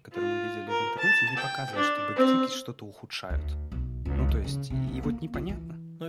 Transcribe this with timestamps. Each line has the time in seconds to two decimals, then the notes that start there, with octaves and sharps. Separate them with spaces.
0.12 F4
0.69 A#4
0.99 A5
1.37 G5
1.75 D4
2.16 C4
3.30 D2
3.72 B1
4.05 C#2
4.29 D#3
4.44 C#3
4.70 C3
4.87 C2
5.03 A#3
5.34 F4
5.49 E3